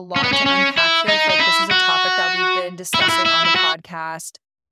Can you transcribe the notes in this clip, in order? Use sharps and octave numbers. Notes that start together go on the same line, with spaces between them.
C#4
B3
C#4
C#4
E4
D#4
D#4
E4
F#4
E4
F#4
E4
E4
E4
F#4